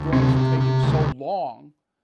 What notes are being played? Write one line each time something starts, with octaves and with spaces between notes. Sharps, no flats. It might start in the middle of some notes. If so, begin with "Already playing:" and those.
Already playing: D2
C3 C4
C3
C3
D2